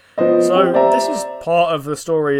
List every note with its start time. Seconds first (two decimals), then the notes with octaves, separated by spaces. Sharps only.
0.18 F3 B3 C5 D#5
0.54 C4 G4
0.74 C5 D5 E5 A#5